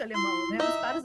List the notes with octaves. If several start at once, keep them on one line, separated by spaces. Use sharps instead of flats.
E4 F4 C6
D#4 E5